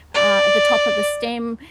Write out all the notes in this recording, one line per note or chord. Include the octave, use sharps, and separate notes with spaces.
D5